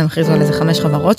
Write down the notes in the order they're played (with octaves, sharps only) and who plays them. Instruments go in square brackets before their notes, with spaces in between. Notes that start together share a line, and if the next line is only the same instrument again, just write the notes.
[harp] D3 G3 C4 A4
E5